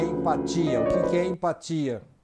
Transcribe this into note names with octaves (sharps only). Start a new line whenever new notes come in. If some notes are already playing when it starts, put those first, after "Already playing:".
Already playing: D2 F3 B4
C#3
D2
F3
D#5
D5
D2 C#5
C5
F3 B4